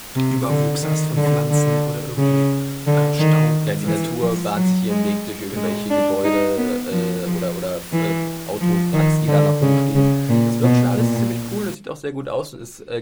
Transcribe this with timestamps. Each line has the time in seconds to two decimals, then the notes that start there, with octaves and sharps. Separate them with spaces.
0.16 C3
0.50 D3
0.83 D#3
1.17 D3
1.51 D3
2.18 C#3
2.86 D3
3.19 D#3
3.87 E3
4.20 F3
4.55 F#3
4.88 G#3
5.56 G#3
5.90 D4
6.24 D#4
6.58 B3
6.92 F3
7.25 F3
7.92 E3
8.61 F3
8.93 D#3
9.28 D3
9.62 C#3
9.95 C#3
10.29 A#2
10.64 B2
10.96 A#2